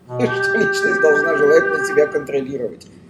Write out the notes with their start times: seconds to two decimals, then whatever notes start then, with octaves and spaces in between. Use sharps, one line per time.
0.06 B2
0.27 G4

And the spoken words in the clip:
Что личность должна желательно себя контролировать.